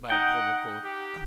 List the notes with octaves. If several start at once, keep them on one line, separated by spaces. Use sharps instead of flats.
D#4 F#5 G5
G4